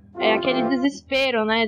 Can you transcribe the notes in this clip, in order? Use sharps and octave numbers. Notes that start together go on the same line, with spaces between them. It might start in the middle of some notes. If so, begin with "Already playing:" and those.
G2 E3 A3 C4 F4 G4
G2 E3 A3 C4 G4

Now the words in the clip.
é, aquele desespero, né?